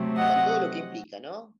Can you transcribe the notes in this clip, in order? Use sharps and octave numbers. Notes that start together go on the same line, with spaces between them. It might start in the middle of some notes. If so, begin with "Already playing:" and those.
Already playing: C3 F#3 A3 C4
D#5 F#5